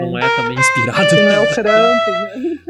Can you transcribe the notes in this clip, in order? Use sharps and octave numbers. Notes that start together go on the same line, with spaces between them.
A#4
C5
D5
E5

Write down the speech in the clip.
não é também inspirado? Que não é o Krampus, né?